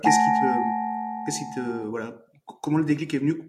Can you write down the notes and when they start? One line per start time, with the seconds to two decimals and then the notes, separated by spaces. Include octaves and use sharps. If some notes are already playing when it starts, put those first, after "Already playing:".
0.04 A3 F#5 G#5 A5 A#6 D7